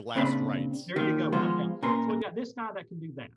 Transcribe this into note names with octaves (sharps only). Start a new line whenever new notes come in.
A#2 C#3 C4 D4 C5 B5
D#2 A#2 D#3
F3 G#3 B3 F4 C5
A#2 C#4 A#4 B4 C6